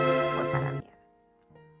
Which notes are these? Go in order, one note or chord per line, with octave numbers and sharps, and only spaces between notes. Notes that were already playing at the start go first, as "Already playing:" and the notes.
Already playing: D3 C4 F4 A4 C5 E5
C#3